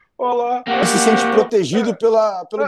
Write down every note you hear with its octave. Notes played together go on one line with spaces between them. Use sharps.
A#3 F#4 G4 F#5